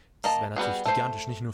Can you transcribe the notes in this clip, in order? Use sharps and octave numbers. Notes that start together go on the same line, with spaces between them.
A#3 D#5 A5
G3 B3 F#4 G#4
A3 C5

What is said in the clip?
das wäre natürlich gigantisch, nicht nur